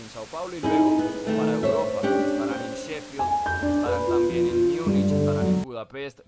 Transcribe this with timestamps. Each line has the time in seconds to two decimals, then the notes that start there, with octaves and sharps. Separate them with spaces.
0.63 D#4 E4 G#4
0.99 B3
1.27 D#3 A3
1.63 C5 C#5 E5
2.03 C#4 D4 G4
2.50 C5
3.19 G#5
3.46 G6
3.62 D4
3.86 B4
4.07 F4
4.30 F3
4.49 F4
4.86 G2
5.10 D3
5.41 F#3